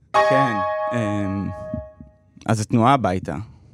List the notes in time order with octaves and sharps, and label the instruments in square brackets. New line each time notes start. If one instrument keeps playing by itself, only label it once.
[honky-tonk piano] D#5 G#5 C#6 A#6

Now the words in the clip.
כן, אמ, אז התנועה הביתה,